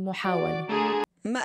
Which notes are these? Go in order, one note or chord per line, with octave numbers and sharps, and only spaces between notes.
F#4 D5
D3 A3 G#4 A#5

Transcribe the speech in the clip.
محاولة. ما